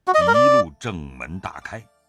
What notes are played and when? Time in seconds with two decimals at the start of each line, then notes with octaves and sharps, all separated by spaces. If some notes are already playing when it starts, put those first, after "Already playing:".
0.08 F#4
0.14 D#5
0.21 D5
0.27 A#4
0.34 D5